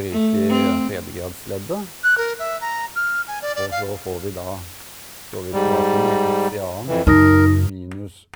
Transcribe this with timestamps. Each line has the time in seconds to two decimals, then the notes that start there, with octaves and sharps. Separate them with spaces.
0.12 A3
0.49 C4
2.04 F#6
2.18 A#4
2.39 E5
2.61 A#5
2.96 F6
3.28 G#5
3.42 D5
3.56 D5
3.71 F5
5.53 G#2 G3
6.88 F2 E3
7.07 F#2 C#3 D#4 A#4 D#6 A#6